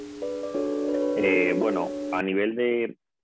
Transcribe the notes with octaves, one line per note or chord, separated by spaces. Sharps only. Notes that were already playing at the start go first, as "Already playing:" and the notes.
Already playing: D4 G#4
B4 D5
D5
D4 F#4 A4 C#5
B4
C#5
B4
D4 F#4 A4 C#5
D4 G#4